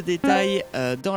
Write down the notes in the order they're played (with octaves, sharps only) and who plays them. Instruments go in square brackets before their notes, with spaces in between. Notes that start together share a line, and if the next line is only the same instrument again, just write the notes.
[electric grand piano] C#4
F#5
C5